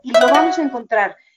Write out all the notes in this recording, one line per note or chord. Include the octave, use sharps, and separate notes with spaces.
E5
F#5
E4
F#4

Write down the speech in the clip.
y lo vamos a encontrar